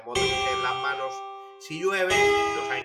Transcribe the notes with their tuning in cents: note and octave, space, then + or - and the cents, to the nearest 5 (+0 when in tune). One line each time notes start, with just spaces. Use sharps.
G4 +0 C5 +0 C#6 -35
E4 +0 G#4 -30 E5 +0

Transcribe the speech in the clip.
mojen las manos si llueve, los hay